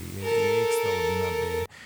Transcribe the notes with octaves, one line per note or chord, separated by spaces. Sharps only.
A4 A#4